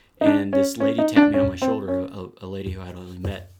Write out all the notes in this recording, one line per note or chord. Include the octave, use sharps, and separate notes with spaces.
D#4
D4
C#4
C#4
D#4
D4
C#4
C4
C#4